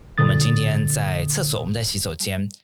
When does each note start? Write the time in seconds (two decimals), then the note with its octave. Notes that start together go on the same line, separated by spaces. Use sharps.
0.18 A#2 D3 D#6 A6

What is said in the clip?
我们今天在厕所，我们在洗手间，